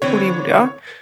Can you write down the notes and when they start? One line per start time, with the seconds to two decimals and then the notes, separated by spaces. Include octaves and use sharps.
0.02 D3 E3 C4 C#5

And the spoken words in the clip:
Och det gjorde jag.